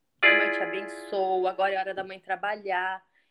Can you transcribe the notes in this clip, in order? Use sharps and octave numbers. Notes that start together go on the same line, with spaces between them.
E4 F4 G#4 D5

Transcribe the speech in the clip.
a mãe te abençoa, agora é hora da mãe trabalhar.